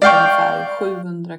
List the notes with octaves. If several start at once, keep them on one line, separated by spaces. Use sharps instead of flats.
D5 F5 G5 C#6